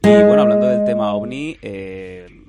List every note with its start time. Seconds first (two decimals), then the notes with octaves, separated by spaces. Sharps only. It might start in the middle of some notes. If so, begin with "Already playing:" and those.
0.04 G#3